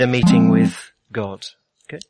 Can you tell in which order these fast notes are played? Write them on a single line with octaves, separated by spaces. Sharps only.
F3 G#3 C4